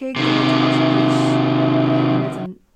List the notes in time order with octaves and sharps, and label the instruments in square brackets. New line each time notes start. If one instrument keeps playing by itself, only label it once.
[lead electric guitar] C3 D#3